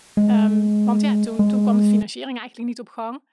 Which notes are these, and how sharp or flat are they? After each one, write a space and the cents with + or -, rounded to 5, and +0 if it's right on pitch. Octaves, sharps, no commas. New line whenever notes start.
G#3 +15
G#3 +0